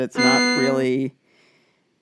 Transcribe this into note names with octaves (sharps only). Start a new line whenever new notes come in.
B3 C7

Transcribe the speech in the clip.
it's not really